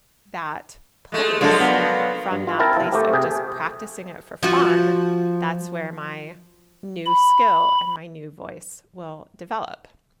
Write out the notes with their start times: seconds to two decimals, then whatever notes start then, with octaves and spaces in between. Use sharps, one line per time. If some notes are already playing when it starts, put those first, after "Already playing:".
1.12 G#3 A3
1.41 F3 F#3 G#3 A#3 D4 A4
1.60 B3
2.31 G2
2.47 F4
2.59 C4 E4 A#4 A5
2.77 C3 F3
2.92 A3 C4 G4
3.13 C3 G#4 G5
4.43 F3 F4 F#4
7.06 B5